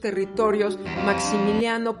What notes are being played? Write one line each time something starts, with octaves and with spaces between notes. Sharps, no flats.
G3
G3
G3
E2
F2 F4
D4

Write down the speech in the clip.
territorios Maximiliano